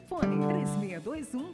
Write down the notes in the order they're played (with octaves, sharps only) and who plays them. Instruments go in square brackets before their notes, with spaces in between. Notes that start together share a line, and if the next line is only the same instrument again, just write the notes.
[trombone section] D3 [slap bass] G3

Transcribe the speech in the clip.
Fone 3621